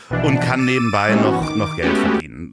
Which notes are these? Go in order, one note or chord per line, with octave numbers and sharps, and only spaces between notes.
A#1 B2 E3 D4
D6 E6 A6 D#7
G#3 A3 C4 C#4 D#4 G4
E3 B3 C#4 F#4
D#3 D6
G#3 A3 B3 C#4 F#4 G4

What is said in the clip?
und kann nebenbei noch, noch Geld verdienen.